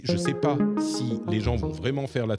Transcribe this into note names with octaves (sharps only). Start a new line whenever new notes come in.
F3
G#4
D3
G#3
D#4
G#3
A#2
F3
D#2
D#3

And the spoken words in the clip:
ne sais pas si les gens vont vraiment faire la